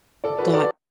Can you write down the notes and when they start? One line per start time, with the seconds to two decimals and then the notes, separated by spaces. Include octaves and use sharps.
0.24 A4 D5
0.39 F#4 B4
0.54 A4 D5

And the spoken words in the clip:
got